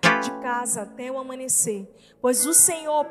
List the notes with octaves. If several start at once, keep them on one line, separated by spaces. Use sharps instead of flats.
A3 C#4 F4 G4 A4 B4